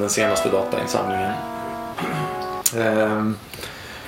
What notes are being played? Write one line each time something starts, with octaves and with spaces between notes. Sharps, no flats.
B3 E4 E5
A#3 E4 F#5
G#3 C#4 F#4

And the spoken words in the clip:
den senaste datainsamlingen. Ehm,